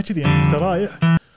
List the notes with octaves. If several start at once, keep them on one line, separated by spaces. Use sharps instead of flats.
F2 D3 G3
E3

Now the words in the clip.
كذي انت رايح